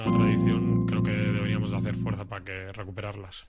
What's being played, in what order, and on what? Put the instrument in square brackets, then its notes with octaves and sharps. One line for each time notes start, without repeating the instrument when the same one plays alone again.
[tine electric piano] B1 A#2 F3 G3 C4 C6